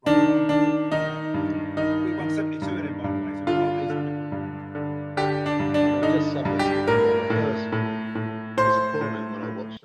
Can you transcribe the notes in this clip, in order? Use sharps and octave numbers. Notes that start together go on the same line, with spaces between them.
D#3 D4
D#3 D4
D#3 D#4
G2
D#3 D#4
D#3
G2
G2
D3 F4
D3
G2
D3
D3 G4
D4
G2
D4
D3 D#4
G2
G4
A2 A#4
A2
A2
A2
A2 C5
A2
A2